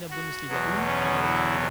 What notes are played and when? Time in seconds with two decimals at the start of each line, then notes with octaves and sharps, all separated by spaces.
0.11 F#4
0.48 E2 B2 F#3
0.85 C#4
1.22 E4